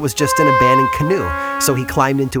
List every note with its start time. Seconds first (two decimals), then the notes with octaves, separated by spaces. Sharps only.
0.21 C5
1.07 C#4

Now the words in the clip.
was just an abandoned canoe, so he climbed into